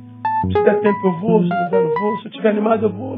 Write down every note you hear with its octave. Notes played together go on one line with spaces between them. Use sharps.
A5
F#2
G#4
B5
F3
F5
A#4
B5